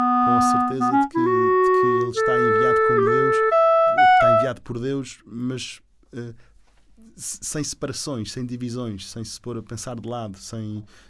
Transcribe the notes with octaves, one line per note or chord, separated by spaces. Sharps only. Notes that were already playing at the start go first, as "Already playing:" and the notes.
Already playing: B3
B3
C#4
E4
F#4
A4
G4
A4
E5
F#5
E5